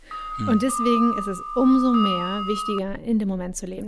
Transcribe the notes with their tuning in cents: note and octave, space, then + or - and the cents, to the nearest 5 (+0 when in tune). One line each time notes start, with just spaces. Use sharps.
D#6 +15
D6 +30
D#6 +30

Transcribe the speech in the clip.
Hm. Und deswegen ist es umso mehr wichtiger, in dem Moment zu leben.